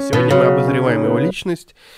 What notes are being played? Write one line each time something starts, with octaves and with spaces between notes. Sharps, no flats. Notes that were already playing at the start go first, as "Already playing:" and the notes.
Already playing: C#4
B2 B4
C#3 F#3
F#4
C#4
D#4
B3